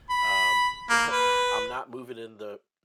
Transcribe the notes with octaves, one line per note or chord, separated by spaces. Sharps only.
B5
A#3
B4